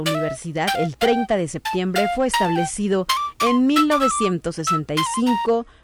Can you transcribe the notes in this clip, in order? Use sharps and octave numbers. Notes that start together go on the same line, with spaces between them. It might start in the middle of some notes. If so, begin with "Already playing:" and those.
D5
E5
G5
F5
F5
G5
A5
F5
A#5
A5
G5
C6
D6
D6
C6
E6
D6
E6
D6
E6
C6
A#5
C6
A#5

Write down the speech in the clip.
Universidad, el 30 de septiembre, fue establecido en 1965